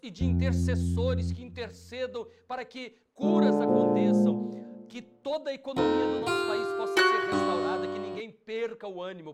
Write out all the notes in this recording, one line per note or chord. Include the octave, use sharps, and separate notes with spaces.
F2
D3 G#3 F#4
A#2 C5
F2 D#4
F4 G4
F#4 F#6
G2